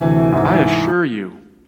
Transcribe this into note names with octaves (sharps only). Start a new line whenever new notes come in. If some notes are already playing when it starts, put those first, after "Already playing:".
Already playing: D2 C3 E3 G#5
G#2 E3